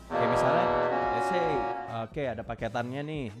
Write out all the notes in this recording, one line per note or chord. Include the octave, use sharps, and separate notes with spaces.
E2 B2 A#3
A#2 A#3 C#4 F#4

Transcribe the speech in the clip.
Kayak misalnya, let's say, oke ada paketannya nih